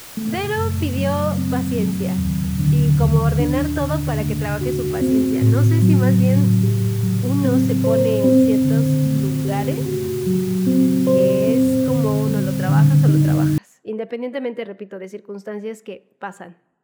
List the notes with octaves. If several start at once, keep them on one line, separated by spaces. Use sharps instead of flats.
A3
F#2
F#3
C4
F#3
D#2
D3
D#2
D4
D3
A3
F#4
C4
A2
F#3
A2
G4
F#3
C4
C5
C4
D3
A3
G4
F#4
F#3
C4
C5
C4
D3
G3
D3
D#4